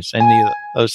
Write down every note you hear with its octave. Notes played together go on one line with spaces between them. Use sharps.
G#5